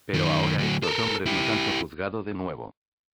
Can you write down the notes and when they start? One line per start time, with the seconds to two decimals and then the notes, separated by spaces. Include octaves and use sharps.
0.14 F#2 D#3
0.58 D2 F#3
0.83 A4 A#4
1.26 E4 G4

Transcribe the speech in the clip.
pero ahora estos hombres nos han sojuzgado de nuevo.